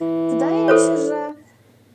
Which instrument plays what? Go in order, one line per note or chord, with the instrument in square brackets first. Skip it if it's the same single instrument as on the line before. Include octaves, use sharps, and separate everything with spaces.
[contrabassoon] E3
[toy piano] A4 C5 C#5